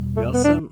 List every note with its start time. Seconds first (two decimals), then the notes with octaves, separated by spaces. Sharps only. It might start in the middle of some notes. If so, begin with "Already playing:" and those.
Already playing: E2 B2 G3
0.17 A3
0.34 B3
0.44 D4